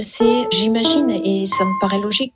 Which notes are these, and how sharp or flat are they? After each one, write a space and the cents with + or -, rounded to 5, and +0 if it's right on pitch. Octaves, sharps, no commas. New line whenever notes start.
A4 +0
E4 -20
C6 +15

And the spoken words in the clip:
c'est, j'imagine, et ça me paraît logique,